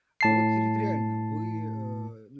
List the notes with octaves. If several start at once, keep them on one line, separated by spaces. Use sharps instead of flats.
A2 A5 C7